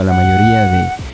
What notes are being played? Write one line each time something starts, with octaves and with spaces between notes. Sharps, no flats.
F#5